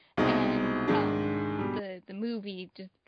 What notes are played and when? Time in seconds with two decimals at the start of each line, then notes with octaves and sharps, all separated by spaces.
0.17 C2 B2 G#3 C4 D#4
0.88 G#2 D#3 G#3 D4
1.59 B2 G3